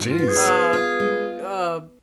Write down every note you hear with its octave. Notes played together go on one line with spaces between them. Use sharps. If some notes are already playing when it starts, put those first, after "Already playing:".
Already playing: G#2
F4
B3
G#4
B3
F4
G#3